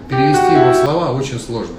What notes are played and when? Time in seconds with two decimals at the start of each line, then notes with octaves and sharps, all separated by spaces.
0.12 G4
0.34 F#4
0.55 E4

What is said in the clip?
Перевести его в слова очень сложно.